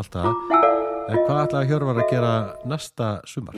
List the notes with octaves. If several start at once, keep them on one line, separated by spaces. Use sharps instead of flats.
F4 A#5 D6
E4 E5 F#5 G#5 A5 E6
A4 D5 F5 F#5 E6
F4 D#5
F#4 A4 D#5 E5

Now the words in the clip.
allt það. En hvað ætlaði Hjörvar að gera næsta sumar?